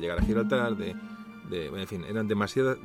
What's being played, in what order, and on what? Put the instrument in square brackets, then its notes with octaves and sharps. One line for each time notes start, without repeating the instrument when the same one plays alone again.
[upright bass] G#3 A3